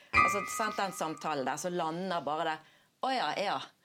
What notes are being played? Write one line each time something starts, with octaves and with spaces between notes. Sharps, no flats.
D6 D#6 B6 C7 D7 D#7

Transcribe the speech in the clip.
Altså, sant, Den samtalen der, så lander bare det 'Å ja, ja'.